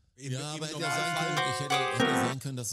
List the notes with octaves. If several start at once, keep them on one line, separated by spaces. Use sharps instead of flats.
F4 F5 F#5
F#4 C5 D6
G4 G#4 C5 F#5 D6 D#6
F3 G3 A3 B3 C4 A#4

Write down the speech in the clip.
Im, ja, im aber hätte ja sein können, ich hätte, hätte ja sein können, dass